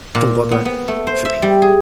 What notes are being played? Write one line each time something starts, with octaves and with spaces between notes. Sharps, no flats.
A#2
B3
B3
A3
C5
E5
G3
G#4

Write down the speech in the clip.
中高端水平。